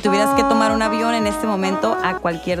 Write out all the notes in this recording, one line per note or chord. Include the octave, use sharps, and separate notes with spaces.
C#4
D#4
C#4
D#4
E4
F#4